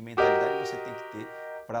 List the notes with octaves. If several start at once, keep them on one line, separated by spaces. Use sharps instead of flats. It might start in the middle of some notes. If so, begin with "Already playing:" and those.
F#4 G4 A#4 D#5